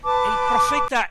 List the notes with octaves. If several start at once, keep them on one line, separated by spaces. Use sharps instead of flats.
B4 A5 D6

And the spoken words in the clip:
el profeta